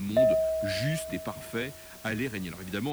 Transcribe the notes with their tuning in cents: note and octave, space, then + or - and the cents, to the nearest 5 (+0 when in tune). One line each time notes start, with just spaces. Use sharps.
D#5 +45